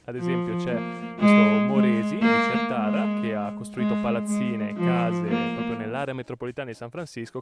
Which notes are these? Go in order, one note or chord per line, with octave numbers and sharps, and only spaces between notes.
F3
A#3
G#3
G#3
A#3
G#3
G#3
G#3
F3
A#3